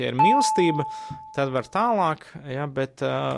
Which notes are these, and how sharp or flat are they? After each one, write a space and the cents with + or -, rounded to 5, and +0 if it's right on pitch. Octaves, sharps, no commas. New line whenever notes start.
A5 -20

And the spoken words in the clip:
Ja ir mīlestība, tad var tālāk, ja, bet,